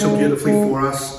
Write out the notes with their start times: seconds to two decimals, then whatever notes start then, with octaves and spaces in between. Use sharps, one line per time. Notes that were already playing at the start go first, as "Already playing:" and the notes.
Already playing: G#3
0.45 G#3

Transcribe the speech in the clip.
so beautifully for us